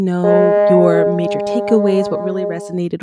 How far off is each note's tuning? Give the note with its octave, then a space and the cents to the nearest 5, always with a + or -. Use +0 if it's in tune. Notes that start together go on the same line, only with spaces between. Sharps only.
G#3 -15
G#3 -30